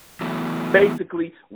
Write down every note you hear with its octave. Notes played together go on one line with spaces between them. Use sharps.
E3 F#3 A3 B3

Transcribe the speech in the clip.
Basically